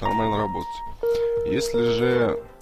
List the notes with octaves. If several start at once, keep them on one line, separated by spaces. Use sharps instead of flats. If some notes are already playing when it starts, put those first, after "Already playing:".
A#5
A#4
A#4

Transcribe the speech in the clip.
нормально работать. Если же